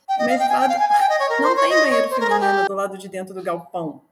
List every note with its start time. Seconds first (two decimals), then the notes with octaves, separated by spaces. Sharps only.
0.09 G5
0.19 D#5
0.29 F5
0.39 G5
0.49 G#5
0.59 G5
0.69 F5
0.79 G#5
0.89 G#5
1.00 G5
1.09 D#5
1.20 C#5
1.29 A#4
1.43 C5
1.56 C#5
1.70 D#5
1.90 C#5
2.10 C5
2.20 A#4
2.30 G#4
2.41 G4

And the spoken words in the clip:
Mestrado não tem banheiro feminino do lado de dentro do galpão.